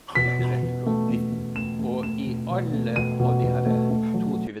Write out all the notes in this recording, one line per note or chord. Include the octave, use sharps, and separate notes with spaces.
B2 B6
B2
B2
A3
A3
A3
A3 E7
A3
A3 E7
B2
B2
A3
B2 D#7
B2
B2
A3
A3
F#3